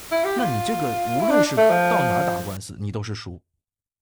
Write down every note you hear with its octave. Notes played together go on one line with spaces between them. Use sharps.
E4
G4
F4
E4
D4
A3
F3